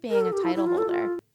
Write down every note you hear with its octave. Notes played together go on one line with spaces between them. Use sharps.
A#4
A4
G4
E4
E4
F4
A4
F4